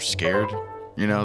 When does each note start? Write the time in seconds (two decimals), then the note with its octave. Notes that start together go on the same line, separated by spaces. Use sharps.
0.25 C#5
0.34 C5
0.44 B5
0.53 A4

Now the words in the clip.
scared. You know,